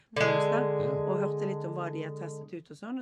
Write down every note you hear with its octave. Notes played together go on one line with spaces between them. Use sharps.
D3 G#3